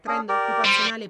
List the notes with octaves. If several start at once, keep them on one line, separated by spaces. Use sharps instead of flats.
C#4 D4 G#4
G4 A#4 D5
G3 C5